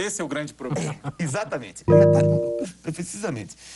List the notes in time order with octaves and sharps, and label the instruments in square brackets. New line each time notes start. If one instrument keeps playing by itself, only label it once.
[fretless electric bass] G#2 D#3 F#3 [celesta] F4 A#4 D5